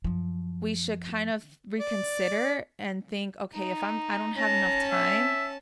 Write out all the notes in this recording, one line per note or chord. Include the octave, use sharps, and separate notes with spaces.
F#2 F3
D5
D#4
C#4 A5 A#5
E5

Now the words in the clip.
we should kind of reconsider and think, okay, if I'm I don't have enough time